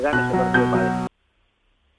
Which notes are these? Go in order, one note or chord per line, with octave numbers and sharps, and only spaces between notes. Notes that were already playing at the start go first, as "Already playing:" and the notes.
B2 F#6
F#3
B2 G6
F#3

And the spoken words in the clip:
gane ese partido de pádel?